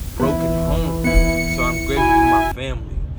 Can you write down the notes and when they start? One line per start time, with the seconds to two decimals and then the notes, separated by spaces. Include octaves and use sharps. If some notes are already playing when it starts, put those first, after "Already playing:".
0.20 E3 B3 E4
1.04 B3 E4 C#7
1.96 E4 F#4 G#5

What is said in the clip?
broken homes. So I'm grateful for my family,